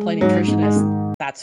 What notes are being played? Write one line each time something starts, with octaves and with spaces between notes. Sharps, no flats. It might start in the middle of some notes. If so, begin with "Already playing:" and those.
Already playing: G#3
G#2 F#3
G#2
G#3
D#3